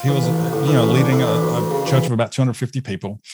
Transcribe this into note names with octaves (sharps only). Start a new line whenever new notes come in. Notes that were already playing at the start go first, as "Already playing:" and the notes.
Already playing: F4
E3
A1
A1
A2
E3 E4
A1 C#4
A1 D4
A2 E4
E3 D4
D2
D2
C#3
E3